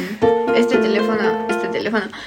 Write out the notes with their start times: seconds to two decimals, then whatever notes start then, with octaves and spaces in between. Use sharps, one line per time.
0.22 A#3 A4
0.47 A#3 F4
0.73 A3 F4
0.99 C5
1.24 A4
1.49 F4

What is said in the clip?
Este teléfono, este teléfono,